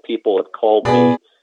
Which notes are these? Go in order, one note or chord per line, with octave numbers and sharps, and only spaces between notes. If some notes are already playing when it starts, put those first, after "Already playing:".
B2 B3 G#4 D5 B5